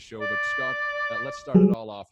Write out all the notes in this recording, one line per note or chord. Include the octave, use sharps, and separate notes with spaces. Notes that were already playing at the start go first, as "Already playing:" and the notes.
D5
F#3 G3 G#4